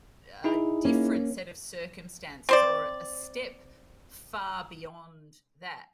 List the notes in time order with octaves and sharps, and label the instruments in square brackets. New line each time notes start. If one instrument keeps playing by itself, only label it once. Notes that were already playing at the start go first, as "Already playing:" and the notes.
[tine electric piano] D#4 E4 G#4
[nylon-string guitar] A#3 C#4
[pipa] C4 C5 D5